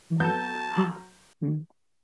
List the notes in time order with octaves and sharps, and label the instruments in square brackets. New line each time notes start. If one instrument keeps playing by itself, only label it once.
[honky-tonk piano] F#3 G6 [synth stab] B3 A4 [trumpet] A5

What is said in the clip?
Mm. Mm.